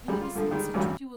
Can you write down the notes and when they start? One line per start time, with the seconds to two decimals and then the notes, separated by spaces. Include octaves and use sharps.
0.08 F#2 G3 G#3
0.21 F4
0.35 G2 D3 F3
0.51 D#3 G3 G#3
0.74 A1 E2 G2 F#3 G3